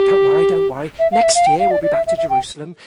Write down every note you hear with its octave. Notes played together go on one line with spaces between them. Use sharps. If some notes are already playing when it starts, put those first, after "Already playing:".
Already playing: G4
E5
F5
E5
F5
G5
F5
D5
D5
E5
E5
E5
G5